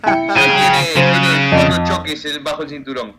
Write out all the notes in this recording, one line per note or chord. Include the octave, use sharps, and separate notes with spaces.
E4 G5 C#7
C#3 G#4 G5 G#5
C#3 F#3 C5
F#6
F2 D#5